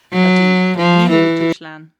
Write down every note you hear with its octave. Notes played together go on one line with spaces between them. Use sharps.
F#3
F3
E3